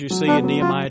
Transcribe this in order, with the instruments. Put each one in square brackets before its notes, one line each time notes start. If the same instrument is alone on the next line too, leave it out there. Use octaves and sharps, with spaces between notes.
[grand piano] F#3
[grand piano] B3 [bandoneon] D4
[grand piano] F#3
[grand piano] F#3 [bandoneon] F4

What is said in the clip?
you see in Nehemiah